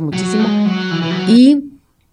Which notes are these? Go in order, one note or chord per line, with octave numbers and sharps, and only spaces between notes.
F#3
G#3
F#3
E3
E3
F#3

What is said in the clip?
muchísimo y